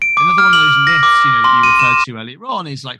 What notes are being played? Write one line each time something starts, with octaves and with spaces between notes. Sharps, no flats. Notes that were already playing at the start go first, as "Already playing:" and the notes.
D7
D6
F6
F#7
A#6
D6
C6
D#7
E7